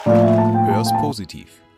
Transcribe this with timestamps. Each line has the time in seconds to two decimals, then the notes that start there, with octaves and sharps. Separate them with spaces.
0.06 A2 F3 A#3 D5
0.22 E5
0.38 A5
0.54 G5
0.71 A5
0.86 G5
0.95 A5